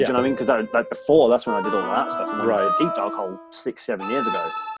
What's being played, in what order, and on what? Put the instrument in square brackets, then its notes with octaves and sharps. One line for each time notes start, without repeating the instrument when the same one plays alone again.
[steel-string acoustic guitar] C5
[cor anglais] A#4
D4
B3
E4
D4
D#5
E4
[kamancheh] A5 E6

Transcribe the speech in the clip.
yeah. Do you know what I mean? Because that like before. That's when I did all of that stuff and went into Right. the deep dark hole six, seven years ago.